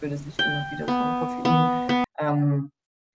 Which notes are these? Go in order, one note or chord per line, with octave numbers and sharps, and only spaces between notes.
G5
B3
B3
B3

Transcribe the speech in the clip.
würde sich immer wieder so ein Koffein ähm,